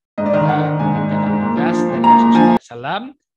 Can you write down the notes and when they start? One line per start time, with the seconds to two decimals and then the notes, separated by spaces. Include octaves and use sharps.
0.18 G#2 D#5
0.26 D5
0.33 D#3 D#5
0.49 D#3 F#5
0.64 D#3
0.79 G#2 G#5
0.95 G#2
1.11 G#2
1.26 G#2
1.42 A#2
1.57 F3
1.73 F3
1.89 A#2
2.04 A#2 A#5
2.20 A#2
2.35 F3 G#5